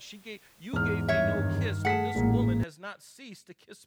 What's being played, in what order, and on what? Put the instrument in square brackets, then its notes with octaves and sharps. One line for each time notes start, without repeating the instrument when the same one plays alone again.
[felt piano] E2 G#2 F6
[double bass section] G2 D#3 [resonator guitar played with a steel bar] C#5 E5
[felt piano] A3 G#4 B6 [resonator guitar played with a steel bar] F#5 A5
[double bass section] A1 [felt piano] A#2 G#3 A#3